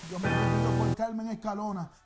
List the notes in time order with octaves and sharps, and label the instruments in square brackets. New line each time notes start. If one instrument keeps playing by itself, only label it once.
[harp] E2 B2 G4 G6 A6 D#7